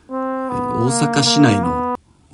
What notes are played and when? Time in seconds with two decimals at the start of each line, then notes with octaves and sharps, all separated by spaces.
0.11 C4
0.49 B3
0.88 A#3
1.25 A#3
1.63 B3